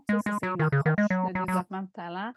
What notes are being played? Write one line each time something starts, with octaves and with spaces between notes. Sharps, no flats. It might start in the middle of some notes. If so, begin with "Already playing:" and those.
G#3
G#3
F#3
D#3
C#3
D#3
G#3
F#3
F#3
F#3